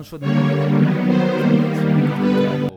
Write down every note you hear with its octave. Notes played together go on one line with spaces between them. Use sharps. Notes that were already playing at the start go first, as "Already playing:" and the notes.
D3 G3 A#3 C#5
D#3 F#3 B3
C5
D#3 G3 A#3
D3 G3 B3
B4